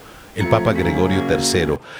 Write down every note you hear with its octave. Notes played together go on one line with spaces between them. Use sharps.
F3 A3 C4 A#5 G#6 C#7
F#2 C#3 B6
A#3 F#4 G#6